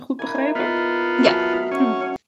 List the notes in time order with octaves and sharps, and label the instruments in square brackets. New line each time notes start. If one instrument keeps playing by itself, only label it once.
[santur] A#3 D#4 E4 [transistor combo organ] G#5
[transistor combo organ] B3 F4
[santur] F#3 A3
[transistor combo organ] C#4 [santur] F#5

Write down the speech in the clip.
goed begrepen? Ja. Hm.